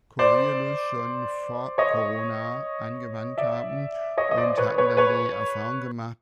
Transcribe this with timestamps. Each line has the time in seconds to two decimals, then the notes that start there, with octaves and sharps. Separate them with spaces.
0.19 C5 D5
1.78 C#5 D#5
3.38 D5 E5
4.18 C#5 D#5
4.31 D#5
4.37 C5 D5
4.58 B4 C#5
4.78 B4 C#5
4.97 B4 C#5